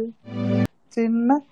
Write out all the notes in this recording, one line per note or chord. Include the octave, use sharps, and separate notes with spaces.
A2 G3 B3 D5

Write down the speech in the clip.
சின்ன